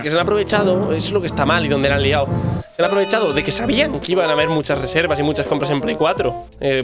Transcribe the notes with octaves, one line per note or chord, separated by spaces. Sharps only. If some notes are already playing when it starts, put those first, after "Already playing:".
E2 B2
A#2 C#3 E3 F#3 G3
A1 G#2
E2 A#2 A3
G1 C#2 G2 C3
B1 E2 G2 A#2 D3 F3
G3 D5 A5 D#6 F#6
A2 F3 A3
C#3
B4
F#3
G4
G#3
G2
F3
D#3
B4
F4